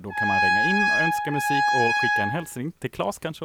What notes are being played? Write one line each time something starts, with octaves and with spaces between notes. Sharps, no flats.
G#5
G#5